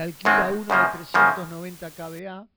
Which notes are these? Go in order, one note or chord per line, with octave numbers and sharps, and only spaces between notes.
F#2 D#3 G#3 C4
F#2 C#3 F3 A#3
F#2 C#3 F3 A#3